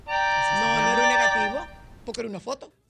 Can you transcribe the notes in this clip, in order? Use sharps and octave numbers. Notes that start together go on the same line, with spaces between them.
D5 G5 A#5